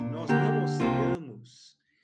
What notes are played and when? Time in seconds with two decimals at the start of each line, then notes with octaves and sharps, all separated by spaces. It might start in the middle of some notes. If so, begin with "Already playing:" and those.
Already playing: A#2 D4
0.29 D3 A#3 G4 A#4
0.80 C2 C3 F3 A#3 F4